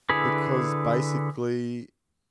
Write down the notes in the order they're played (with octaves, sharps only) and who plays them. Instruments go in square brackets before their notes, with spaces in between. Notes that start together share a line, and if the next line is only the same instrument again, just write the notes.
[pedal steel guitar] D3 E4 G#4 B4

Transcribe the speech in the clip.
Because basically,